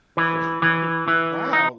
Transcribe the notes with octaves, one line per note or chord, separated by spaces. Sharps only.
E3
E3
E3
D#4